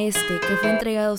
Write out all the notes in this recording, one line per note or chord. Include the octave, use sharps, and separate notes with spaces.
G#4
C5
E3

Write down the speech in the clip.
este que fue entregado